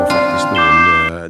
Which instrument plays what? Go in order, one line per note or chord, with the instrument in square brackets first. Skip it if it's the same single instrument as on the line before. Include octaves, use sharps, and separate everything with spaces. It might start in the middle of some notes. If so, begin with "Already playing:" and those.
Already playing: [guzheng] C4 D4
F4
[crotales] D6 G6 C7 E7 G7